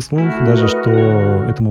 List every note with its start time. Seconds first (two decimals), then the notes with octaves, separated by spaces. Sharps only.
0.18 A3 E4 F#4 F6
0.56 A#4 B4 D#5
0.93 D3 C#5 F#5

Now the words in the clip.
слух даже, что этому